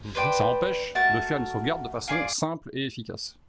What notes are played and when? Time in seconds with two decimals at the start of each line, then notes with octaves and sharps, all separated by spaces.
0.15 B4 C5 D5 G5
0.95 A3 F#4 A#4 A5
2.08 F4 G#4 C#5 D5